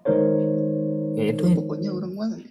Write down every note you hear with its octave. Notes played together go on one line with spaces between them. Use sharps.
D#3 G#3 D#4 A#4 C5 C#5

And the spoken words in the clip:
ya itu pokoknya orang mah